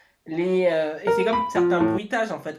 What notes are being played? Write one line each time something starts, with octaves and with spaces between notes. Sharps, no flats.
A#4
B5
F3
A2